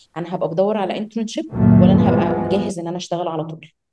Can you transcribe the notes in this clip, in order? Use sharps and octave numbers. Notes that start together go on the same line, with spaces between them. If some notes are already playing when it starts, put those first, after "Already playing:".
C#2 F#2 A#2 D#3 A3 A#3
G2 E3 F3 G#3 B3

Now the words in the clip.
أنا هبقى بدور على internship ولا أنا هبقى جاهز إن أنا أشتغل على طول.